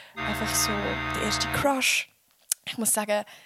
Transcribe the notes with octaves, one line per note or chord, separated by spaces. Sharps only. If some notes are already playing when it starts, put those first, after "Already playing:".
D2 C3 D#4 F5 D#6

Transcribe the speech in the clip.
einfach so der erste Crush ich muss sagen,